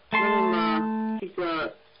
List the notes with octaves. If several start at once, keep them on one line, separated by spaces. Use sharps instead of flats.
A3 A5 C6